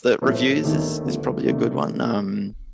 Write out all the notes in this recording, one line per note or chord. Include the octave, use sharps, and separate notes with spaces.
A2 F3 A3 C4
D#2 D#3 A3 D4
D2 D3 F3 A3
C3 D#3 A3 D4